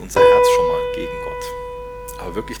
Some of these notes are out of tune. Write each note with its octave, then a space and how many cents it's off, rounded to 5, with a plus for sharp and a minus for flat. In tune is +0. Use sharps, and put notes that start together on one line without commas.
B4 -5